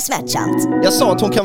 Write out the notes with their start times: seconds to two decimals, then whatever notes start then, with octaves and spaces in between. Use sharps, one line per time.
0.20 B2
0.33 E4
0.41 D#4
0.46 F#3 C4
0.54 D#4
0.72 B3 D#4
0.98 B2 G4
1.11 F#4
1.24 B2